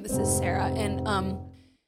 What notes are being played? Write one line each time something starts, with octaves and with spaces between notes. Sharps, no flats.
F1 G#2 C4